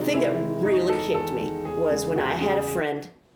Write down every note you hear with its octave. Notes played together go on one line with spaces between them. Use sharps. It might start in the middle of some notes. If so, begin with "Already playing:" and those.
Already playing: C3 D#3 G#3 D#4
C3 E4
D#3 G#3
E2 D#4
D#3 G#3 A4
E2 A4
D#3 G#3
E2 G#4
C#3 G#3
E2 F#4
C#3 G#3 G#4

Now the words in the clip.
thing that really kicked me was when I had a friend,